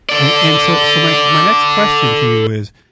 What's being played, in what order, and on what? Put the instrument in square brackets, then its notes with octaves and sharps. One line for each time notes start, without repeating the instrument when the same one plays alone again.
[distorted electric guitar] A4 D5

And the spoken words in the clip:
And, and so, so my, my next question to you is,